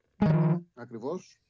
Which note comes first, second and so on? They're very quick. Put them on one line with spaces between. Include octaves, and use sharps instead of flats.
G#3 D#3 F#3 F3